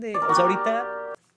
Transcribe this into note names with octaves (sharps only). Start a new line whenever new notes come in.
D5
A#4
F#4
G4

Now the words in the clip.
de, o sea, ahorita,